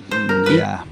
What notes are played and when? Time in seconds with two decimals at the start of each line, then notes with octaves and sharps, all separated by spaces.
0.11 C5
0.29 A#4
0.46 B4